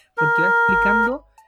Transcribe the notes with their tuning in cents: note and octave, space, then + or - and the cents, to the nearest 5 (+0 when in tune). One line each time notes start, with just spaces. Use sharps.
A#4 +5